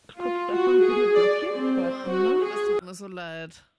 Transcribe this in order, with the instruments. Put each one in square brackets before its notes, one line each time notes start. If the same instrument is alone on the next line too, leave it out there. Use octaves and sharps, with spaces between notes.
[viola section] F4
F#4
G#4
D5
C4
F#4
G#4